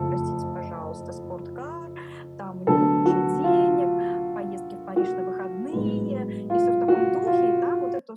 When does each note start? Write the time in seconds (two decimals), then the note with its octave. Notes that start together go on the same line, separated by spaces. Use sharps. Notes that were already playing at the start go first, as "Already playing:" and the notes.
Already playing: F#1 F2 F3 A3 A4
2.67 D2 D3 F#3 B3 A4
3.06 F#4
3.44 F4
4.96 F#4
5.73 A1 G#2 F#3 B3
6.50 F4
6.88 F#4
7.27 F4